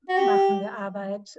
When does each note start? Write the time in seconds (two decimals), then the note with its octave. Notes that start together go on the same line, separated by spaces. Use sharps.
0.09 F#4
0.17 G4